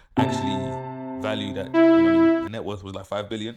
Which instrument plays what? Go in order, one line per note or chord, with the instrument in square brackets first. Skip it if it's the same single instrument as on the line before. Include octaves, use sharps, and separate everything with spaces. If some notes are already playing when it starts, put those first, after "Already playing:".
[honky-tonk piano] C3 A5
[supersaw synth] E4